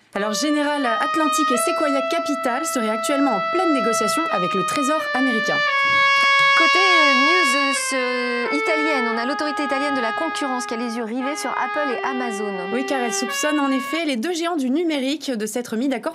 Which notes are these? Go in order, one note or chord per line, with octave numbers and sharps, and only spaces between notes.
D5
D#5
D#5
E5
D#5
D5
C#5
C5
A4
G#4
G#4
G4
C#5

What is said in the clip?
Alors General Atlantic et Sequoia Capital seraient actuellement en pleine négociation avec le Trésor américain. Côté euh, news euh, italienne, on a l'autorité italienne de la concurrence qui a les yeux rivés sur Apple et Amazon. Oui, car elle soupçonne en effet les deux géants du numérique de s'être mis d'accord